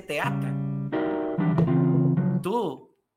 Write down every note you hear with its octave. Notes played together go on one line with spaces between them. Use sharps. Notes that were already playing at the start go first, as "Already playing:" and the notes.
C#3 G3
D#4 E4 F#4 G4 A#4 D5
D#3 E3 F#3 G3 D4 G4
C#3 E3
C#3 E3 C4 F4
C#3 F3 F#3